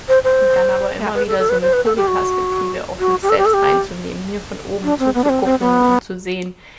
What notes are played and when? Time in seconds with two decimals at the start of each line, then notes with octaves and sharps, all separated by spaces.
0.08 C5
0.24 C5
1.15 B4
1.28 A4
1.39 A4
1.50 B4
1.62 C5
1.73 B4
1.85 A4
1.97 G4
2.08 F#4
2.99 F#4
3.22 G4
3.30 A4
3.38 G4
3.45 A4
3.54 G4
4.83 D4
4.99 C4
5.14 B3
5.24 D4
5.29 C4
5.45 C4
5.60 B3